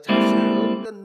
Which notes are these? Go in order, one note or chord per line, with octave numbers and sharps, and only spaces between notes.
G3 G#3 A#3 C4 E4 A4